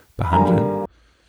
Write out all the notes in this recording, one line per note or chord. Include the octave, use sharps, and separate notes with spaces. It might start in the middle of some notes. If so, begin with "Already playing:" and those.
B5
G#1 G2 D3 G3 A#3 G#5 A#5